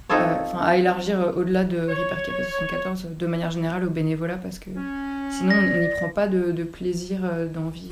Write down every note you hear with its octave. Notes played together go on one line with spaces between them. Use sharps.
C4 D#4 F4 A4 C#5
C#5
C#4
D5 A#6
D5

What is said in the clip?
enfin à élargir au-delà de Reaper Café 74, de manière générale, au bénévolat, parce que Sinon, on n'y prend pas de, plaisir, euh, d'envie.